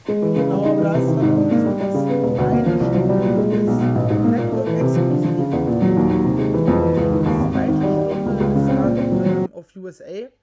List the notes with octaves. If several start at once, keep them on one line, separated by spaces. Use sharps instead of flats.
G#3
E3
C#3
G3
D#4
E3
C3
D#3
G#2
D4
A#3
G3
G3
C#3
B3
E1
D2
A#3
F3
C2
F#3
G3
A#2
G#3
G#3
B1
B1
A1
G#2
A#3
A#2
A3
E3
C3
F3
D3
F3
C#3
E2
A#2
F#3
D#2
D#2
C3
G#3
E3
F2
E3
C#2
D#3
D#2
G#1
G#1
D#3
G3
G3
G3
C#2
C#2
C#3
C4
A#2
C4
F#3
F#3